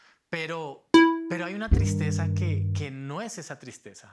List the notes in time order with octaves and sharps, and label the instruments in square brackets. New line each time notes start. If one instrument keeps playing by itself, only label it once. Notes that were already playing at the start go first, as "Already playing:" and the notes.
[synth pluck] E4
[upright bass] G2 D#3